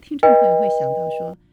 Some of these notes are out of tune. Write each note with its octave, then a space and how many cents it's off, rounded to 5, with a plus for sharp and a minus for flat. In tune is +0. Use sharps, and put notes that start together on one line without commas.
B4 -35 D#5 +0 G5 +40